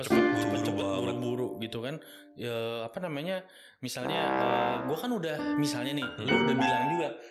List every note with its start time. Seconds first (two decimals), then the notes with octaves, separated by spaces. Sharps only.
0.10 D4 F4 G4
4.03 C2
5.39 D4
6.02 F6
6.28 C3 A#3 G4 F#6 C#7 F#7
6.58 F5 G5 A5 G#6 E7